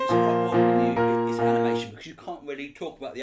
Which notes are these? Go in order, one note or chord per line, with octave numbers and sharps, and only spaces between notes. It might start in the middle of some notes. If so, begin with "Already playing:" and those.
Already playing: C5
A#2 F3 A#3
A#2 F3 A#3
A#2 A#3 A#4
A#2 A#3